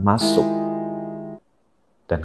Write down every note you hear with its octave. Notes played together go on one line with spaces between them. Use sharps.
D#3 G#3 E4 F4 G4